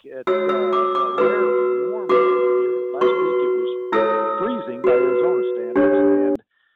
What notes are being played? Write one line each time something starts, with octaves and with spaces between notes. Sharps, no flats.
F#4 C#5 E6
E6
D6
D6
F#4 B4 E6
F#4 B4 D6
F#4 B4 C#6
E4 A4 C#5 E6
F#4 B4
D4 G4 C#5